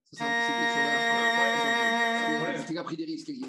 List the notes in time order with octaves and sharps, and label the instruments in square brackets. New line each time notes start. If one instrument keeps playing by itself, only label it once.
[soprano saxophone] A#3 [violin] A#6